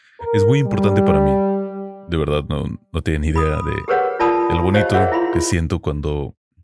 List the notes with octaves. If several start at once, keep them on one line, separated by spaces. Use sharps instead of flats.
A#4
G3
B5 D#6
G4 G#4 A#4 B4 C#5 F#5
F4 A#4 D5 A5 B5 D#6
G4 C5 C#5 D#5 F5
G#4 A#4 C#5 E5 F#5
E4 F4 B5 C6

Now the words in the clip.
Es muy importante para mí. De verdad, no, no tienen idea de, el bonito que siento cuando